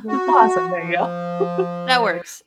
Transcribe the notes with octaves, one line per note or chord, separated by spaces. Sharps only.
F#4
F3